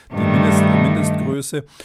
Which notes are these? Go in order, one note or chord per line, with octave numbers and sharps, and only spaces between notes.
G2 D#3 A3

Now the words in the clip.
die, Mindest, äh, Mindestgröße.